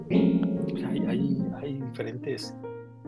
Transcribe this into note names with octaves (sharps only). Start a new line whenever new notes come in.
F3 F#3 G#3 A3 C4 C#4